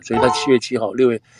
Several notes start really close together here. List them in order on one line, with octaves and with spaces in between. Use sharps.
F#5 A4 A#5 C6